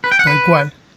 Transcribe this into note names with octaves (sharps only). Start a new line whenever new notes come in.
B4
G5
F#5
B4